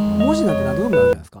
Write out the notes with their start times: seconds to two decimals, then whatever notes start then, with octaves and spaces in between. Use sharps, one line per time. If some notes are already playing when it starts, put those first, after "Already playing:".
Already playing: D#3 G#3
0.20 D#5
0.49 C#5
0.93 B4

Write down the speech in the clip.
うんうん文字なんて何とでもなるじゃないですか。